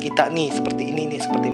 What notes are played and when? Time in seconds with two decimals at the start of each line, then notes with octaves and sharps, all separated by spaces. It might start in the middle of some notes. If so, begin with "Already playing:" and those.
Already playing: B2 A3 D4 F#5
0.11 B5
0.50 B2 A3 D4 F#5
1.20 F#5
1.29 B2 A3 D4 A5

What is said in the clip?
kita nih seperti ini nih seperti